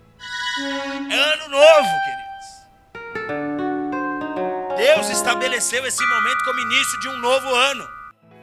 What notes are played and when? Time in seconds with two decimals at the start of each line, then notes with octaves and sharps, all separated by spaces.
0.18 B5 F#6 G#6 A#6
0.55 C#4
1.62 G5
2.95 A#4
3.15 A4
3.29 D3
3.59 F#4
3.92 C5
4.21 D#4
4.36 F#3
4.70 C#4
4.96 G#3
5.12 F4
5.25 F4
5.98 D6 D#6 F6 F#6 B6 D7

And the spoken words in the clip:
É ano novo, queridos. Deus estabeleceu esse momento como início de um novo ano.